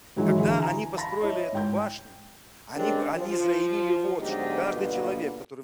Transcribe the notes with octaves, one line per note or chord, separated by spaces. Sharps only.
G#2 D#3 E3 F#3 G#3
D3 E3 G#4
G#5 A#5
F5 A5 B5 A#6
E4 C#5 D#5
G#2 G5 G6
C#3 G#3 C4 D4 G4 A#4
F3
D2 G#2 F#3 B3 G4 D#5
G2 B2 D3 A#3 B3 F4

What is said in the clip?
Когда они построили эту башню, они, они заявили вот что. Каждый человек, который